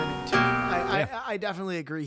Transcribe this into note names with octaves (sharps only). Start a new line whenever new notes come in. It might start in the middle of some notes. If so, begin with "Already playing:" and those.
Already playing: C#3 F#3 B3 A#4
B2 F#3 A#3 G4